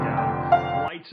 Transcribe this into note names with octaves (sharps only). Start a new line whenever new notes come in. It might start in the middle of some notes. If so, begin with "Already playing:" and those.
Already playing: F1 F2 D3 F3
G5
F5